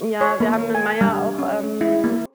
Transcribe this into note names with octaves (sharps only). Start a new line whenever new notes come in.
C#5
A#3
G#5
G3
C#4
E4
A#3